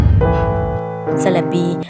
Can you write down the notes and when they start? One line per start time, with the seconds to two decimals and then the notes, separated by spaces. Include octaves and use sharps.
0.21 A2 E3 B4
1.07 C3 D#3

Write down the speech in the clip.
ဆက်လက်ပြီး